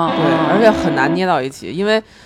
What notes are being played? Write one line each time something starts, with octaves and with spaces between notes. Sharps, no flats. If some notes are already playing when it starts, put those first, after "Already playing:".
C4 C#4 E4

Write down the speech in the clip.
对，而且很难捏到一起，因为